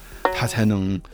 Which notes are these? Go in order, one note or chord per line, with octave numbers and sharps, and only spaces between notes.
F#3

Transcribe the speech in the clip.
它才能